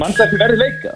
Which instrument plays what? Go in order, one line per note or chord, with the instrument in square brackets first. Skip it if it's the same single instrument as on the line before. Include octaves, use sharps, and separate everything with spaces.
[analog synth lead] D#3 [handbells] G#6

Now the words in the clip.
Mann þetta verið leika.